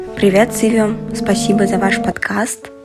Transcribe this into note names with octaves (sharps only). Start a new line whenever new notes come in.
D#3 B3
G#3
D#3
G#3 A#3
B3
D#3 A#3
B3
A#3
G#3 B3
A#3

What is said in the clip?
Привет, Сиви! Спасибо за ваш подкаст.